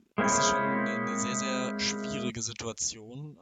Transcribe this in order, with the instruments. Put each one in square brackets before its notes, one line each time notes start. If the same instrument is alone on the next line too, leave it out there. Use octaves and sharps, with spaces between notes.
[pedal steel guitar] G#3 A#3 C4 E4 C#5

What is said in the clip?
ist es schon eine, eine sehr, sehr schwierige Situation.